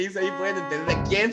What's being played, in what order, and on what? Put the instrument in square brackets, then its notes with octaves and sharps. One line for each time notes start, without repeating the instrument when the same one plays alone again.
[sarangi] C#4
[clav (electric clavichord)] G1 C#2 B4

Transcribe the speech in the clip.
dice ahí pueden entender de quién